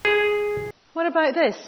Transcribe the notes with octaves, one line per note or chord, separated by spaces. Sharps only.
G#4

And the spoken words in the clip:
What about this?